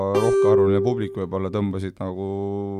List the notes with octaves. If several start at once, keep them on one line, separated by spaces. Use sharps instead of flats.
G4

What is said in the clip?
rohkearvuline publik võib-olla tõmbasid nagu